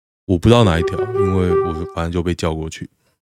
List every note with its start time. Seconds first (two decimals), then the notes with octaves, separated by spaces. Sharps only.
0.63 F#4
0.80 G4
0.97 F#4
1.14 G4
1.48 G4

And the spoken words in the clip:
我不知道哪一条，因为我反正就被叫过去。